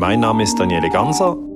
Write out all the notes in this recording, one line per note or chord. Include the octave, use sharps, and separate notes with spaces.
G#5
A5
A#3 C#4 E4 A#5
A#5
G#5
F#5